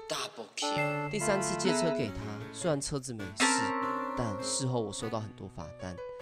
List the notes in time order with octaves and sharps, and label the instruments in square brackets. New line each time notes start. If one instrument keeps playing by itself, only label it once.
[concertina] D4 A4 [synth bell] G5
[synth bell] D3 C7 E7
[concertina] A3 F4 B5
[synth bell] B3 G#4 E5 [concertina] A4 A#5 B5
[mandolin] C4 C#4 A#4 A5